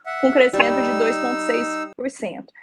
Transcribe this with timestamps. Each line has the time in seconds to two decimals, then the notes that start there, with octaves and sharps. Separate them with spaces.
0.06 E5 F#5
0.53 G3 D#4 E6